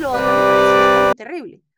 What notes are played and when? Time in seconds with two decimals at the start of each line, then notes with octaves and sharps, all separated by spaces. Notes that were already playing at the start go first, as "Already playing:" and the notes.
0.14 C3 G3 B4 D5